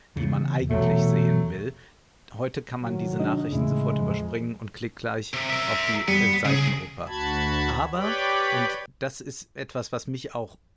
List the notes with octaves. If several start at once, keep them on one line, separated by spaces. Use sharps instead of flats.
E2 C#3
E1 A#2 F#3 A3
C3 D#3 F#3
D4 D#4 D#5
E2 A2 C#3 G#3 E4
F2 F3
C3
A#4 E5
F#2 G3 B3
B1 C#3 G#4
D2 F#4 A5 B5 G#6
G4 B4 C#5 D5 G5 B5